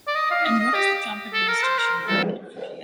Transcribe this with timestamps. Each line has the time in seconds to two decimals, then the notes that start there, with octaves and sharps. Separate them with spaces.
0.07 D5
0.15 D#5
0.31 F5
0.45 D#5
0.60 D#5
0.74 G4
1.33 A4
1.48 A#4
1.63 C5
1.78 A#4
2.07 A4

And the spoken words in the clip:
And what is the Trump administration doing differently?